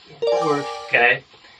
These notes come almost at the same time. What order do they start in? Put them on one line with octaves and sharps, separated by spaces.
A#4 D5 G#5 G5 D6